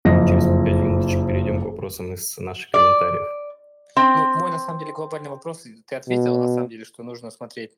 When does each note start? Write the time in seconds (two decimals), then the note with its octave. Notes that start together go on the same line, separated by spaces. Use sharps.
0.05 F#1 F2 F3 D#5 A#6
2.74 D5
3.97 C4
6.09 B2